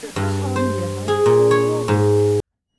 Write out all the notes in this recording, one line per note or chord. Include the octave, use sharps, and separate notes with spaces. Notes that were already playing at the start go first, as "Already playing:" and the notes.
G2
C5
G#4
A#2
C#5
G#2